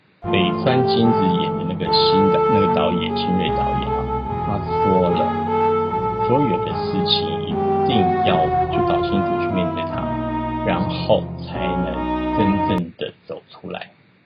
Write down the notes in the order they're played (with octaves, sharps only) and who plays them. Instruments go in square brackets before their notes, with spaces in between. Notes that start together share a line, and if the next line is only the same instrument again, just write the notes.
[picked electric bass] G2 E3 A3 [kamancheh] F4
[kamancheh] G4
[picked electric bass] G1 G2 E3 G#3 [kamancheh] A4
[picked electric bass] D2 D3 F3 G#3 [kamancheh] A4
[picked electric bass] F2 C#3 F#3 A#3
[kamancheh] G#4
[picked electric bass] C2 B2 G#3 [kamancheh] G#4
[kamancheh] A4
[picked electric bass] F#1 E2 B2 [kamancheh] G#4
[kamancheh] A4
[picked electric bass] F#2 D#3 G3 A#3 [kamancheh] G#4
[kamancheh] A4
[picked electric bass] A#1 G#2 D#3 F#3 [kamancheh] A4
[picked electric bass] F#2 D#3 G#3 [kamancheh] G#4
[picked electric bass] F#2 D#3 G#3 B3 [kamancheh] G4
[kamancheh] F#4
[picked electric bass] F#1 E2 C3 E3
[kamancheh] F4
[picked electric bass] F#2 D#3 G3 B3 [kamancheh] F4
[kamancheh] E4
[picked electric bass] B1 B2 G3 A#3 [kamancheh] D#4
[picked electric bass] E2 C3 F3
[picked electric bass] B1 B2 F#3 [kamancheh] C#4
[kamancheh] D#4
[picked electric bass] F2 C#3 F#3 [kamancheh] D#4